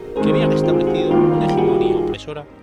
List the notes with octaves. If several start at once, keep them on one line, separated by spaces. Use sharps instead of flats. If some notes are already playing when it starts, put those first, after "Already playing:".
Already playing: F#4 G#4 A#4
D#3 G#3 C4 G#4 A#4
F#4 G#4
F4 G4
F#4 G#4
D#3 G3 A#3 F4 G4
G4
F#4 G#4